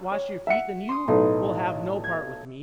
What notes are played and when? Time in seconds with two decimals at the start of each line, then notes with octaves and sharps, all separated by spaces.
0.12 C#5
0.47 E5 F#5 C#7
0.89 C6 D#6
1.08 B1 A2 D#4 B4
2.04 G#6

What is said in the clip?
wash your feet, then you will have no part with me.